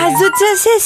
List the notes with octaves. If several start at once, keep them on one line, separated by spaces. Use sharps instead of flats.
G5
A#5
F6
B5
G6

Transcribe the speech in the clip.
Ja, so,